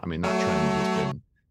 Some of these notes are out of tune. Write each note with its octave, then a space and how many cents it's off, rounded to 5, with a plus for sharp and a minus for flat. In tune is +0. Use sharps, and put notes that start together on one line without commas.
F#3 +25 A3 +0 C#5 +25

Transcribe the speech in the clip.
I mean, that trend has been